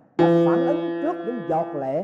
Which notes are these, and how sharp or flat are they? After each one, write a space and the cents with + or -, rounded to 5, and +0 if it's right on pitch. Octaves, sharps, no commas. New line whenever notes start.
E3 +45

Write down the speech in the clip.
đã phản ứng trước những giọt lệ